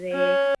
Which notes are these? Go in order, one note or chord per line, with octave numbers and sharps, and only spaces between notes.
C#4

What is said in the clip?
de,